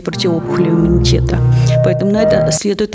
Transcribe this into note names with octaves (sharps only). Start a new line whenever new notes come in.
A#2 G3
D3 G3 G#3 F4
C2 B2
B2 D#3
D#5
A#1 D#3 G3 D#5